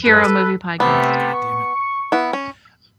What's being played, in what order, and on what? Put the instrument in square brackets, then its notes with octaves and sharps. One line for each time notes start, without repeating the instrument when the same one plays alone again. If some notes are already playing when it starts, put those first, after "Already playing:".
[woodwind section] A4 B4
[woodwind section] C3 A3 [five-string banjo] B3
[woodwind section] C#6
[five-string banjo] B3 E4
C#4